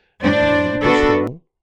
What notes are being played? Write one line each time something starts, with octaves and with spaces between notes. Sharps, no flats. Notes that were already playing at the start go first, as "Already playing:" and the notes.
A2 D4 C5 D5
B3 D4 F#4 A4 B4